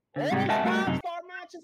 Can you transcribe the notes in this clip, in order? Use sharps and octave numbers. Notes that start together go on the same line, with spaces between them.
D3
G#2 C3 G3 G#3 D#4
A#4 D#5 E5 F#5 G#5 A5
G3 A3 F#4 A#4
F#2 C3 D#4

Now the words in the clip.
All those five star matches.